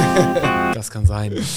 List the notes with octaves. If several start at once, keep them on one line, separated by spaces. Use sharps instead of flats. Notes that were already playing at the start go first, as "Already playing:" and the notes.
Already playing: F3 G#3 C4 G4
F3 G#3 C4 F#4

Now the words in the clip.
das kann sein.